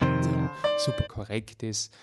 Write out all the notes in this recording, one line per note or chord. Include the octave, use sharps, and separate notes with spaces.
F2 C3 D#3 C5
D5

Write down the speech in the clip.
Ganze ja. super korrekt ist.